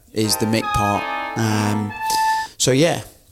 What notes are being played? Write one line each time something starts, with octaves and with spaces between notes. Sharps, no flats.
G4 A#4 C5 D#5 A5
G#5 D#6
C4 D#4 E4 A4 D5 G#5
A#3 B3 A4
A5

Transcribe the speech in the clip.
is the Mick part. Um, so yeah,